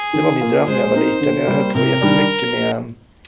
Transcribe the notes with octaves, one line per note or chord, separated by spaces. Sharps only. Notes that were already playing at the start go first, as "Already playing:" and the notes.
Already playing: G#4
D#3
A#3 F4
G#3 C5
C4 D#4 A#4
D3
G3 A#3
C3 A#4
D#3 G3 D4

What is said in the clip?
Det var min dröm när jag var liten. Jag höll på jättemycket med att